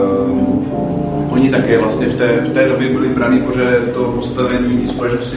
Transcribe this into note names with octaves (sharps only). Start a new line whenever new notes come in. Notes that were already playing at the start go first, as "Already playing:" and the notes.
Already playing: F2 C3 G3 B3 D4
F2
C3 G3 B3 D4
D2
D3 F3 G#3 D4
D2
D3 F3 G#3 D4
C2
C3 D#3 G3
C2
C3 D#3 G3
C3
D#3 B3 D#4
C3
D#3 B3 D#4
D2
C3 G3
D2
C3 G3
B2
G#3 D4 F4
B2
G#3 D4 F4
F2
D3 G3 B3 F4